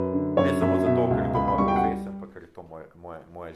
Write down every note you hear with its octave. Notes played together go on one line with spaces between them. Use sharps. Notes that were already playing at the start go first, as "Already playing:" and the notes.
Already playing: F#2 B4
D3
F#2 C#5
F#2 E5
B2 E5
C#2
C#2 B5
B5
G3 C#6
G5
F#5